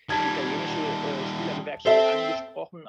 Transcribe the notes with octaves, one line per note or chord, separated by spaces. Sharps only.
D#3 G3 A5 G#6
C4 A4 C5 E5